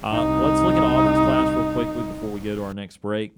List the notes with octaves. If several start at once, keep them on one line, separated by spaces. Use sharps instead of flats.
C2 D#4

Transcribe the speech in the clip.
Uh, let's look at Auburn's class real quickly before we go to our next break.